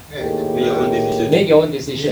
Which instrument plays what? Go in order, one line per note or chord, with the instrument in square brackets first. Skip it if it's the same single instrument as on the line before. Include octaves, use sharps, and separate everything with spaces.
[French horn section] A2 D#3 A3 A#3 G4 G#4